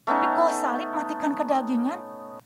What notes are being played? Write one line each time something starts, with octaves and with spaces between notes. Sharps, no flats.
A3 B3 C#4 D#4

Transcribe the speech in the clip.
pikul salib, matikan kedagingan,